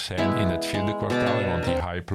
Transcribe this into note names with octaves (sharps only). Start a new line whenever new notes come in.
G#3 B3 E4
G#3
B2 D5 D6
D4 C#5 A5
C4 A#4